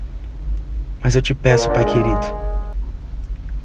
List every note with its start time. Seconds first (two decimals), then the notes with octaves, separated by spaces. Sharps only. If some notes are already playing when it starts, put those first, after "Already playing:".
1.49 A#3
1.59 A#2
1.69 D3
1.79 G#3